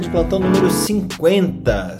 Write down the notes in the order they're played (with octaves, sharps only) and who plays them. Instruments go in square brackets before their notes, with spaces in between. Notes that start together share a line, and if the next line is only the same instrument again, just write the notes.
[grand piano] E2
C#3 E3 A3 D4